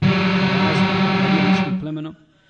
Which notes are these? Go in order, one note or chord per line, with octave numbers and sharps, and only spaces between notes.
F#3 G3